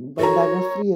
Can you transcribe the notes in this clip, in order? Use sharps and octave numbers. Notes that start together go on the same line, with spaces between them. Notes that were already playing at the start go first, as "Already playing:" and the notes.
F#4 A4 A#4 C#5 A#5